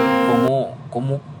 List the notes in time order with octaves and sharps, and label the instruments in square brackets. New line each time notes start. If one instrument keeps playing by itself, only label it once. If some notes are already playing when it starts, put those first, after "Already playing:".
Already playing: [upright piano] A#3 C4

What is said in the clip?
cómo, cómo